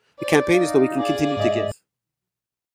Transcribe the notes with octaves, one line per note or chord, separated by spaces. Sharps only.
C5 D5
D#4 F5
G#4 D5 D6
G#2 D#5 E5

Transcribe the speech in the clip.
The campaign is that we can continue to give.